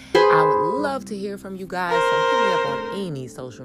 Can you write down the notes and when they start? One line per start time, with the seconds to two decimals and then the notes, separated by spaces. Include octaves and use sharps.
0.15 G#4 B4 C5
1.89 A#4 C5